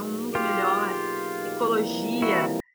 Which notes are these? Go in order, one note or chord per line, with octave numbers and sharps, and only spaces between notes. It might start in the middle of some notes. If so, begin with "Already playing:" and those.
Already playing: B2 F#3 A#3 D#4 G#4
F4 G4
F2 C3 E3 G3 A#3
E4 F#4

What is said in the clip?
Um mundo melhor, ecologia,